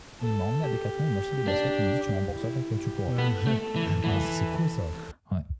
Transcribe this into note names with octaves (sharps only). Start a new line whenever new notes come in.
A4
G4
D4
E4
G4
B3 A4
A3
A4
E3
E3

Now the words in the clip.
Il m'a emmené à Decathlon, il m'a acheté des baskets, il m'a dit, tu me rembourseras quand tu pourras. Ouais. Voilà. Ah, ça, c'est cool ça. Ouais.